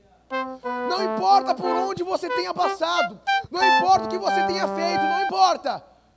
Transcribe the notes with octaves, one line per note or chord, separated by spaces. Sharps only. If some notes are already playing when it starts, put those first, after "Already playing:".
C4 C5
B3 B4
A3
C4
C4 A4
B4
G4
F5
G5
C4 A5
A3
G3 G5
G5